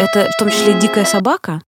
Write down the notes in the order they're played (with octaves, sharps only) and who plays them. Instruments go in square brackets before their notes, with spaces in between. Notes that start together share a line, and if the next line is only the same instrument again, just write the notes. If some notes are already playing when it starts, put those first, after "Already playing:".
Already playing: [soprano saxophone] E5
[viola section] A3 C4 F4 G#4 [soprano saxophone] E5
[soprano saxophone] E5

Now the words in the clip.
Это в том числе дикая собака?